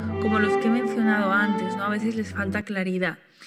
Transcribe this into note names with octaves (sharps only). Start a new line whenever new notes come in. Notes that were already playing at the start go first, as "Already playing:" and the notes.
Already playing: F#2 E3 A3
G4
D3 A3 C4
A2 G3 D4 G4
A4
A2 E3 B3
F#2 E3 G3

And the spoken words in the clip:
como los que he mencionado antes, ¿no? A veces les falta claridad.